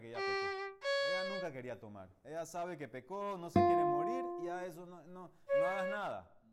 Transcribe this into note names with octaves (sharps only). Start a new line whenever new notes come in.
G4
C#5
F4
C#5